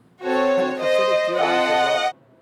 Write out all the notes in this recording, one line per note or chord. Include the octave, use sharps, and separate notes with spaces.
C4 F#4 A4 C#5
C5 D#5
C4 F4 A4 D#5 F#5